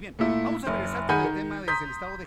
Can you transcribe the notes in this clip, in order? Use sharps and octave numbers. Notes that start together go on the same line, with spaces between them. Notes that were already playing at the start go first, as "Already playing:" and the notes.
A#2 A3 E4
F#1
D#3 G#4 F#5 G#5 B5 G6
D#3
A#5 C6 D#6 G6 B6